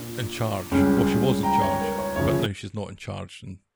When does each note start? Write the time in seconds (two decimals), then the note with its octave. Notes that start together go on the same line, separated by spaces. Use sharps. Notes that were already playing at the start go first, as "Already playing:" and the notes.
Already playing: A#2 D4
0.71 C#2 C#3 G3 C#4
1.43 G5 A#5
1.62 C#5
1.81 A#4
1.98 C#5
2.16 D2 C#5
2.19 C#3 F3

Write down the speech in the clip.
in charge. Well, she was in charge, but now she's not in charge, and